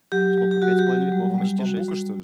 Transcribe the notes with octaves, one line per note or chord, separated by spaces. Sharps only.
F#3 G4
F#3
G4
F#3 F#4
G4
F#3
G3
G3
F#4
G3